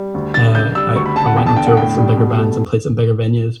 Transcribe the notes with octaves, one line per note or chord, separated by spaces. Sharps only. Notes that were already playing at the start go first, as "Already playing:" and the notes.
Already playing: G3
D2
D3 A6
C#3 G6
G3 E6
D2 C#6
B5
C#3 A5
F#5
E2 G5
A5
D3 G5
F#5
A2 G5
G3
B2
A3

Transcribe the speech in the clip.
uh, I, I went on tour with some bigger bands and played some bigger venues,